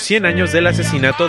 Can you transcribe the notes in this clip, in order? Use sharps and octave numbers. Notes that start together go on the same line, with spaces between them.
F#2
A1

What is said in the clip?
100 años del asesinato